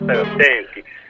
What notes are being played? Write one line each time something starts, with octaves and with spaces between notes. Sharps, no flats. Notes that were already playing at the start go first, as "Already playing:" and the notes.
Already playing: D#3 G3 A#3
A4
G#4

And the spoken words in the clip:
stare attenti.